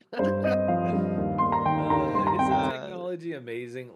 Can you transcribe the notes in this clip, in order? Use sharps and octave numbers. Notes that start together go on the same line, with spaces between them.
G2 C5
C4 D#5
F3 F5
G2
D#2
A#3 C6
A#5
D#3 G5
D#2 A#5
G2 C6
A#5
C4 G5
G5